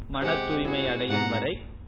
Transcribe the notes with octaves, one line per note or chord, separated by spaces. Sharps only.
C3 G#3 G4 F#5
E4 F#4 G#4
G#2 F#5 A#5